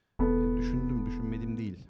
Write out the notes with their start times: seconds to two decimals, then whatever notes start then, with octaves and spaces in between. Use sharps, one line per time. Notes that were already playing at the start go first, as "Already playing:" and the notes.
0.19 E1 B3 A4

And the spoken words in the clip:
e, düşündüm düşünmedim değil.